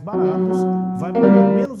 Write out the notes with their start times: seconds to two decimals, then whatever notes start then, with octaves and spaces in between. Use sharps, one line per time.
0.13 F#3
0.31 F#3
0.50 F#3
1.15 A#3
1.23 G3